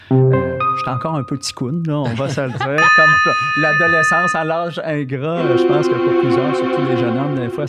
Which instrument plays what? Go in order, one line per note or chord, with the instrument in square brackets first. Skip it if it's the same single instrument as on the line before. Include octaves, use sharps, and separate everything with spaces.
[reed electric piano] C3
C5
D#6
[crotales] D#6 A6 D#7
[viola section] C4 F4 F#4